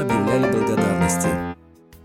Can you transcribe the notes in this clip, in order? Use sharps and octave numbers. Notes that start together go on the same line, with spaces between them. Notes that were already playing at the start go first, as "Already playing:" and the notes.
Already playing: G3
C3 A#4
C5
G3
D5
C3
A#4
F3 A4
F2 A#4
F2 C5